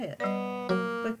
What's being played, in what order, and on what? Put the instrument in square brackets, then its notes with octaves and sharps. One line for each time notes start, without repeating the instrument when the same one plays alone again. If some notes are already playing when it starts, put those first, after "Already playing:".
[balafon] G3 D5 [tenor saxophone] B3
[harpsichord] F#3 [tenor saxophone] A#3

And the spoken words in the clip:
it. But